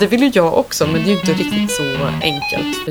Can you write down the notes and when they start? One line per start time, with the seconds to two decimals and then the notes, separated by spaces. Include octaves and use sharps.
0.83 F2
0.95 A3
1.09 C#5
1.23 F#3
1.38 D4
1.52 G#3
1.69 B4
1.95 D#2
2.22 G5
2.42 G#5
2.57 D4
2.73 F#4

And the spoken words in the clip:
det vill ju jag också, men det är ju inte riktigt så enkelt. För